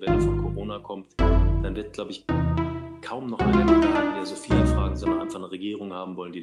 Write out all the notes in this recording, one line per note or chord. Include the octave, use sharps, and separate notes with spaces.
A1 G#2 D#3 F#3 F4
G1 F2 D3 E4
E2 C3 E3 D#4
E4
C#2 C3 F3 G#3 F#4
F4
E4
D#4
D4
C#2 B2 F#3 D#4
E4